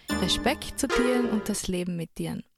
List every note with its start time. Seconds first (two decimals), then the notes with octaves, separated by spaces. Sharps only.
0.08 D#2 G#3 D4 A6
0.90 F4 G4 G#4 A#4 B5
1.24 A#1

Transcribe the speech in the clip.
Respekt zu Tieren und das Leben mit Tieren.